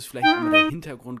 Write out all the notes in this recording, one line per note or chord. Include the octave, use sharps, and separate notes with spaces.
D#4 G5
F4
D#4
D#5